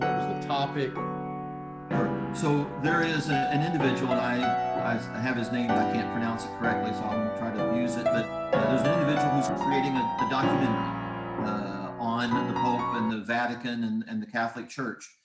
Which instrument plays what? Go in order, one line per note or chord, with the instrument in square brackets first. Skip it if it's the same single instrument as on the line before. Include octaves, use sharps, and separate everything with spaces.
[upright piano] D3 F#3 B3 [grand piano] F#5
[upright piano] D3 F#3 B3 [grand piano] C#6
[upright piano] C#2 C#3 E3 G3 B3
[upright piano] C#2 C#3 E3 G3 B3 [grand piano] G5
[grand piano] F#5
[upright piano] B2 F#3 C#4
[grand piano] E5
F#5
[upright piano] B2 F#3 C#4
[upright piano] G2 E3 B3 D4 G4 [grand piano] F#5
[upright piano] G2 E3 B3 D4 G4 [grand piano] F#5
[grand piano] D5
[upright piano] E2 C#3 E3 G3 B3 [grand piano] D5
[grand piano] E5
[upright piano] E2 C#3 E3 G3 B3 [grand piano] C#5
[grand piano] D5
F#5
[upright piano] A#1 A#2 G3 C#4
[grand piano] A#5
G5
A#5
B5
[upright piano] A#1 A#2 G3 C#4
B2 F#3 C#4
[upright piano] B2 F#3 C#4 [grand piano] B5
[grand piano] A#5
C#6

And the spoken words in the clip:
What was the topic? Sure. So there is a- an individual, and I, I have his name, but I can't pronounce it correctly, so I won't try to abuse it. But uh, there's an individual who's creating a, a documentary uh, on the Pope and the Vatican and, and the Catholic Church.